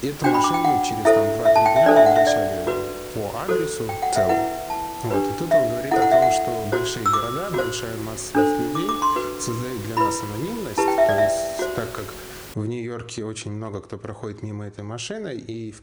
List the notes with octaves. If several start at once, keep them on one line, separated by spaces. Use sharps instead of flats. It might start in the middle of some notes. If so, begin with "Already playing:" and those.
D4 F#4 C5 G5
B5
D6
G5
F#5
E4 A4 C5 E5
E5
A5
G5
E5
D4 A4 C5 D5
E5
F#5
E5
D5
F#4 B4
F#4 A4 C5
G5
F#5
E5
E4 B4 F#5
A5
D4 G4 B4
E5
E4 A4 C5 F#5
F#5
E5
F#5
F#4 C5
E6
D6
F#4 C5
D4 A4 C5
D6
D6
C6
F#4 B4
E4 B4 B5
E4 G4 B4 A5
G5
E5
D5
E5
F#4 C5